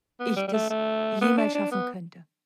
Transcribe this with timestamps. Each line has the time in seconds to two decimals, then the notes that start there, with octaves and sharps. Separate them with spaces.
0.19 B3
0.36 G3
0.47 G3
0.53 A3
0.70 A3
1.21 B3
1.37 D4
1.54 D4
1.71 B3